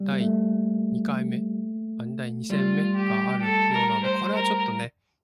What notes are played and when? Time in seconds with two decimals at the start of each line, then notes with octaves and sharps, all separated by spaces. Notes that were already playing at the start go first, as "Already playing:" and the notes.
Already playing: G3
0.11 A#3
0.20 A3
2.50 G3 F4
2.95 G4
3.42 A4
3.73 A#4
4.03 C5
4.34 A#4